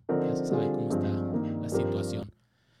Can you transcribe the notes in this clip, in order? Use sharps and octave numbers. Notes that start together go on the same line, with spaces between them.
D3 F3 C4 D#4 A#4
D3 G3 C4 F4 G#4
G2 F3 G#3 C4
G2 D#3 A#3 D#4
G2 F3 C4 G4 A#4